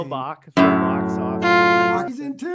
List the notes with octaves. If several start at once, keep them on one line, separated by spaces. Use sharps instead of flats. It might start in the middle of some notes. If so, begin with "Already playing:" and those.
F#2 A2
F4